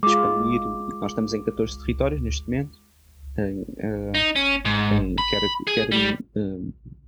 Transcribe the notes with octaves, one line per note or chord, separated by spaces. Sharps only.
G#3 F4 D6
D#4
C#4
G#2
B5
G#4
G3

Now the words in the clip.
de expandir. Nós estamos em 14 territórios neste momento, em, uh, em quer, quer uh,